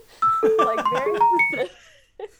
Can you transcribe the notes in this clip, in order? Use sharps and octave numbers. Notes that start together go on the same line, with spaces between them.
E6
A4
D6
C6
G#4
A#5
C#7